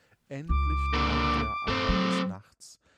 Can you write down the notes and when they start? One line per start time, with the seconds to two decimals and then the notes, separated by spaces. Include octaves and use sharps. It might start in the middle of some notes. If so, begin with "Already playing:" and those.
0.49 C#2 D6
0.93 A#2 D3
1.68 F#2 A3 C4
1.89 F#3